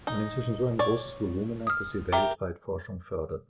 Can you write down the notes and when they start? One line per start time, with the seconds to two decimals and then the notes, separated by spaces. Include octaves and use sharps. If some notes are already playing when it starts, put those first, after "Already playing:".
0.07 D#4
0.79 C#5 D5
1.67 D#6 F6
2.12 G4 A#4 E5 A#5